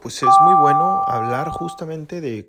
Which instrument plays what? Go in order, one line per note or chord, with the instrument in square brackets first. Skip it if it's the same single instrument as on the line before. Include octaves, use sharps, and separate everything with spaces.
[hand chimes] G5 D6